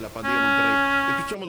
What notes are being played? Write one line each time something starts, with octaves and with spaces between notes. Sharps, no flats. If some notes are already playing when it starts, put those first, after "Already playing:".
C#4